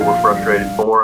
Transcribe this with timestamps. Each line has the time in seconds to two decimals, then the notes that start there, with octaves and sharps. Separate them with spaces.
0.01 A#1 F5
0.31 G3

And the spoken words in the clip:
We're frustrated for